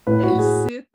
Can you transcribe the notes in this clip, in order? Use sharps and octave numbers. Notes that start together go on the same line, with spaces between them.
A2 B4
F#4
A2
G#4